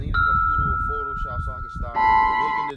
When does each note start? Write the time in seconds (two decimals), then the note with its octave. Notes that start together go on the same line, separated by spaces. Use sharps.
0.14 E6 F6
1.96 A5 B5 C6